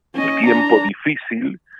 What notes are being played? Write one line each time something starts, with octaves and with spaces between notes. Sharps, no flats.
C#4 D#5
D4 A#5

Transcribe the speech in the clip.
del tiempo difícil,